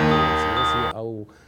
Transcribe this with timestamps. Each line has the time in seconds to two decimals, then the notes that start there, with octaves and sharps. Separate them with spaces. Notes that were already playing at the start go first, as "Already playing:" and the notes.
Already playing: D#2 D#3
0.11 D#6
0.35 D#6
0.57 D#6